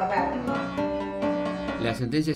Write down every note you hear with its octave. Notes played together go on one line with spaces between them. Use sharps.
G3
C#4
B2
C#4
B1
G3 D4
G3
B1 D4
B1
B1 C#4